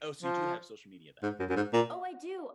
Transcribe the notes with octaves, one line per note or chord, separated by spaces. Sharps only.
F3
G#2
F#2
F#2
G#2
A#2